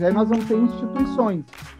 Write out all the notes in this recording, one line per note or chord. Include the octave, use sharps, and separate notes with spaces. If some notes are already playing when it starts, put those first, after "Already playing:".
A3
F#3
C#4